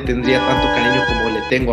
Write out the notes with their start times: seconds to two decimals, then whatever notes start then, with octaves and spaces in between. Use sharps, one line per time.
0.25 D4 B4 G#5